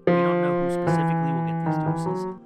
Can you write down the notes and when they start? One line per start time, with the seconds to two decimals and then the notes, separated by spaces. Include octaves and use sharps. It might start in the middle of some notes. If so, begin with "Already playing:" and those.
0.07 F3
0.87 E3
1.66 D#3
1.86 E3
2.06 F#3